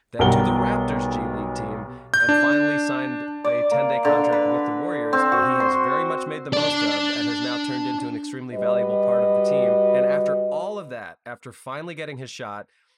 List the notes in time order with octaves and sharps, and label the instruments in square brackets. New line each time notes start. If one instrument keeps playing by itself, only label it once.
[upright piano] B1 B2 G3 A#4 F#5 G7
[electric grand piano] G6
D4
[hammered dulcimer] D5
A#3
D3
B4
C4
F#4
C6
[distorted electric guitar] D4 D5
[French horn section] G3 F#4 B4 D#5